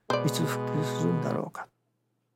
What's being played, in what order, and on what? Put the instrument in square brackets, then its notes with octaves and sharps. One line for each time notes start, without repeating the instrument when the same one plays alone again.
[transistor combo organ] B2 [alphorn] G#3 [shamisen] C5 D5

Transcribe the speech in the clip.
いつ復旧するんだろうか。